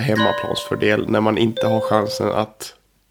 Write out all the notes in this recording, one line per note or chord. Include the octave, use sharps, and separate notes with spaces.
D5 B5 C6 F#6 G#6 A#6
C5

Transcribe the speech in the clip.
hemmaplansfördel när man inte har chansen att